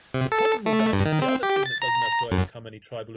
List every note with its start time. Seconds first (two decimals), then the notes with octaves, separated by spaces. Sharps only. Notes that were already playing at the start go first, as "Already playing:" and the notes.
0.14 C3
0.32 A4
0.66 A3
0.93 G2
1.06 D#3
1.22 C4
1.43 G4
1.66 A6
1.82 A#5
2.06 A#5
2.31 F#2